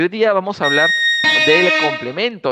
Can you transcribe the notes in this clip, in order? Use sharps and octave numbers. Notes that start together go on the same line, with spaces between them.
A#6
D#4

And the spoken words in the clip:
hoy día vamos a hablar del complemento,